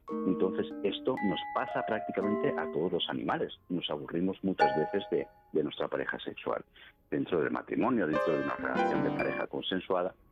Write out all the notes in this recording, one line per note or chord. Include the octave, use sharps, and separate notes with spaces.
A3 D#4 A#4 C#6
D4
G#5 B6
D#5 F5
A#3 G4 E5 C6 B6
C5 D#5 G#5
G#4 C5 D5
C4 A#4
G3 A#3 E4 F4 B4 G5
D3 B3 C4 D#4
F4 F#4 D5 D7